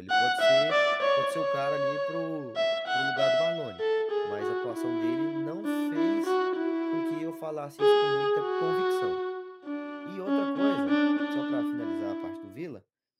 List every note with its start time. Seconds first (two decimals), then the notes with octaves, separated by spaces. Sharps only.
0.10 F#5
0.41 E5
0.72 D5
1.02 C#5
1.33 C#5
2.56 E5
2.87 F#5
3.19 E5
3.80 A4
4.11 G#4
4.41 F#4
4.73 E4
5.65 D4
5.96 E4
6.26 F#4
6.57 E4
7.81 G#4
8.42 F#4
9.65 D4
10.27 C#4
10.57 C#4
10.89 D4
11.19 D4
11.80 E4